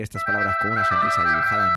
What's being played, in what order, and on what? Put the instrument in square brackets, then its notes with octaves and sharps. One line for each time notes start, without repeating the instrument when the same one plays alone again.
[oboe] E5
G5
E5
E5
E5
E5
G5
E5
D5
E5
E5
G5
E5
E5